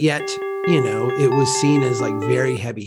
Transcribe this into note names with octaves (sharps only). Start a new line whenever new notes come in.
G4
G4
G4
G4
G4
A5
G4
G4
D4
A4